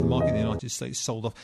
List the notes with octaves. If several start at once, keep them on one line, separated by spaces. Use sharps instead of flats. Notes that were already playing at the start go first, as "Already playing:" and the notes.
Already playing: E2 C3 E3
D#5